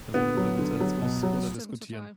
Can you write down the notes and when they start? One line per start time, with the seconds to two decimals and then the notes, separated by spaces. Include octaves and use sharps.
0.14 D3 B3
0.37 F#3
0.59 D3
0.80 F#3
1.02 B2
1.23 F#3